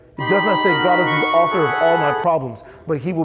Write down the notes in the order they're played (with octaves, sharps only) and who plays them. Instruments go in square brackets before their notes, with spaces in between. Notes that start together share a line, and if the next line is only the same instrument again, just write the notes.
[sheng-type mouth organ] D#4 G4 C6 [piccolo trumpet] B5
[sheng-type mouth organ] D#4 F#4 A#4
[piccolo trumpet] C#6
[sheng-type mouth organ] G#4 A4 B5 [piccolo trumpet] F#5